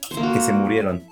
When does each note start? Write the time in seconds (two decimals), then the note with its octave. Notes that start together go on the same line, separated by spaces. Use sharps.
0.11 C5
0.17 A#3
0.23 F#4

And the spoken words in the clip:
que se murieron,